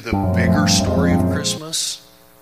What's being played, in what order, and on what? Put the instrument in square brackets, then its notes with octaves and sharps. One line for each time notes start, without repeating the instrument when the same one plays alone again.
[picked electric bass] G2
[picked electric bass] F#2 [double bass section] A#2 F3 A3 C4
[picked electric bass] F#2
G2
F#2
[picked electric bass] F2 [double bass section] A#2 F3 G#3 C4
[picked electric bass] F#2
F2
G2
F#2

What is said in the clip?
the bigger story of Christmas?